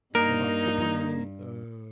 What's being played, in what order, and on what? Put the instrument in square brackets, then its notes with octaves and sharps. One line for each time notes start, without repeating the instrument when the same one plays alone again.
[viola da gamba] G2 [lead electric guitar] A#3 [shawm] D#4 [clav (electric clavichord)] A#4